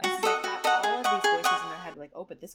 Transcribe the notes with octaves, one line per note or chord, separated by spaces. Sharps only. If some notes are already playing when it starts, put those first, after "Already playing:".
F#4
A4 D#5 F#5
F#4
A4 D#5 F#5
G#4
D#5 F#5 C#6
G#4
D#5 F#5 C#6